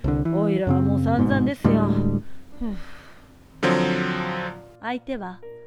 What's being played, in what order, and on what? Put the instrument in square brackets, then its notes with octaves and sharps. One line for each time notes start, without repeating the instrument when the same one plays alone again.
[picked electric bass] C2 D3
E3
F#2 C#3 C4
G1 G#2 B2
D2 A2 G3 G#3
[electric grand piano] D3 F3 F#3 C4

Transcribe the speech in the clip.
おいらはもう散々ですよ。相手は、